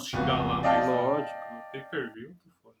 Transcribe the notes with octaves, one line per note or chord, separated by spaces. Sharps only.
F1 C#2 B3 F#4
D5 D#5 F5 G5 A5